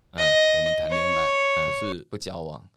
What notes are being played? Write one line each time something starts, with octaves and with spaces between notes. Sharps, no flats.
D#5
C#5